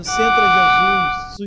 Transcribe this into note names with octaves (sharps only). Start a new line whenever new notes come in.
F#5 D6